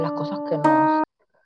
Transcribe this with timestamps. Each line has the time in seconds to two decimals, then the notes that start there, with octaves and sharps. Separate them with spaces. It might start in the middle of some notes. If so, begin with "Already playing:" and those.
Already playing: D4
0.64 D#4